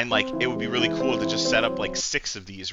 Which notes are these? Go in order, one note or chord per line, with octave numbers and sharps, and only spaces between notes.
C4
E3
G#3
E3
C4
E3
C4
F#3